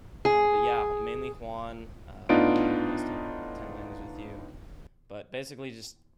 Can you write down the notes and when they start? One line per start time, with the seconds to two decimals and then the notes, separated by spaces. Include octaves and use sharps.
0.25 G#4
2.29 A2 B3 D4 D#4 F4 D7